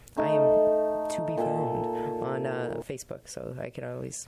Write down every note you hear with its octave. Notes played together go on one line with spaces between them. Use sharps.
A3 D#4 A4
A#2 A4